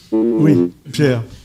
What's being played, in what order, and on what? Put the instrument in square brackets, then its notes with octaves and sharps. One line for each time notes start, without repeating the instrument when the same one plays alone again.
[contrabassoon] A2
A#2
A2
G2
F2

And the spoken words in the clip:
Oui, Pierre.